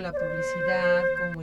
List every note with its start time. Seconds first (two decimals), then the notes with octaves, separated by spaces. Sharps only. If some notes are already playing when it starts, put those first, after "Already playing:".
0.12 D5
0.17 C5